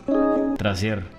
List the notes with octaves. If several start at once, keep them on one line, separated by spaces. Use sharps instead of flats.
C#4 D#4 G#4